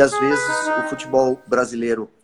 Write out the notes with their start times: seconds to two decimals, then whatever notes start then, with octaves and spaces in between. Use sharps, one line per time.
0.12 G#4
0.30 B4
0.47 D#4
0.65 D#4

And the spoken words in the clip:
às vezes o futebol brasileiro,